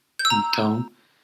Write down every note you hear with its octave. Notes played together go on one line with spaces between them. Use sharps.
G6
E6
A#5